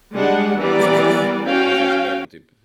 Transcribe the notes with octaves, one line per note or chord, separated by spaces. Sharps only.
G3 G#3 D4 F#5
E3 G3 B3 A#4 D5
C#4 F#4 F5 G5